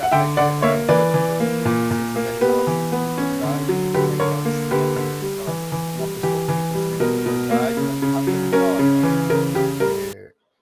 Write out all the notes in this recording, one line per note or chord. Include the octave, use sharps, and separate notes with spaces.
F#5
D3 E5 G5
D3 D5 F#5
A#3 C#5 E5
E3 B4 D5
E3
A#3
A#2
A#2
A#3
B3 G4 B4
E3
B3
C#4
D3
F#3
D3 G4 B4
D3 A#4 C#5
A#3
D3 G4 B4
D3
G3
E3
E3
G3
E3 G4
E3
G3
B2 A#4
B2
A#3
C#3
C#3
F#3
C#4 A#4
C#3
E3
C#3 A#4
C#3 G4
G3 A#4